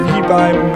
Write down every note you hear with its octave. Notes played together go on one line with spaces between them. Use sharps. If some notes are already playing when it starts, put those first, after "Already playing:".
Already playing: C4 F4
D#3
F3
D#4
F3 A#3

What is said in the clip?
wie beim